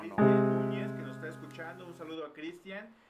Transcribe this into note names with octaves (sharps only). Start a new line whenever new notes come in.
C3 G#3